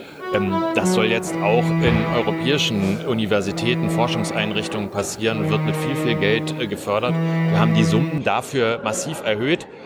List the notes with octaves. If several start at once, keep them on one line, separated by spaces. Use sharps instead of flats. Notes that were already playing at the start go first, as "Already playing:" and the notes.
F#4
E4
F#3
E3
E3
D#3
E3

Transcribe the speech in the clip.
Ähm, das soll jetzt auch in europäischen Universitäten, Forschungseinrichtungen passieren, wird mit viel, viel Geld äh, gefördert. Die haben die Summen dafür massiv erhöht.